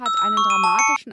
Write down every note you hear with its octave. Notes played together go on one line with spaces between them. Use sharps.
E6
E6
C#6
D#7
A5
C#7